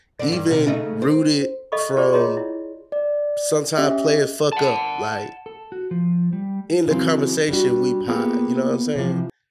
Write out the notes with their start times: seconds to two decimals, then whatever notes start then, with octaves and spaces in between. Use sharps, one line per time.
0.19 D3 D4
0.32 G2
0.51 C3
0.66 C#3 A3 D#4
1.02 C4
1.72 A4 D#5 F5 B5 C#6
1.96 F4 G4 G#4 C5 D5
2.13 F4 G#4 C#5 D#5 A#5 C6
2.37 E4
2.92 D5
3.77 C#4 G4 D#5 E5
4.53 F#5 A5
5.46 A4
5.72 F#4
5.91 F3
6.33 G3
6.87 C#3 E3 F#3 C4 C5
7.49 G3 D4 F#4
8.08 A#3 B3 F4 G4 G#4 A#4
8.95 C3 E3 F3